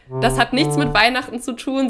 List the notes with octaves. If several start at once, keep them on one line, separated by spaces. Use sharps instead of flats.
C3
D3